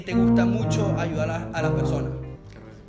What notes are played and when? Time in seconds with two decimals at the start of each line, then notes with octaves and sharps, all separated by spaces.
0.12 A#1 A#2 A#3
0.60 A1 A2 D#3
1.11 A#1 A2
1.60 C2 C3 D#3